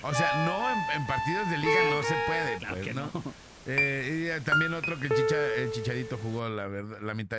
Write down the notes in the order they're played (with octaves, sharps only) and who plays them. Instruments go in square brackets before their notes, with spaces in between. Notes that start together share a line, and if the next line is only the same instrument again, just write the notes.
[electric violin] D5 G#5
A5
A5
A4 C#6
A#4 G#5
[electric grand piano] D7
F6
D#7
A4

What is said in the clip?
O sea, no en, en partidos de liga Claro. no se puede, Claro pues, que ¿no? no. Eh, y eh, también otro que el, chicha, el Chicharito jugó la, verdad, la mitad